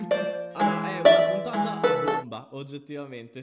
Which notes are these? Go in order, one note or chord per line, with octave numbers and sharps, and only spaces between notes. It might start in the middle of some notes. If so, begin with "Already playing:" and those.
Already playing: F3 A#3
C5 D5
E3 G#3
D5 E5
E3 G#3
A4 B4
A4